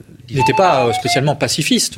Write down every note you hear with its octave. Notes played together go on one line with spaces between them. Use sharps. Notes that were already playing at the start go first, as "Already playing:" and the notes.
A5
A5
A5
G#5
F#5
F5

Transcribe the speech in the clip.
Il n'était pas euh, spécialement pacifiste.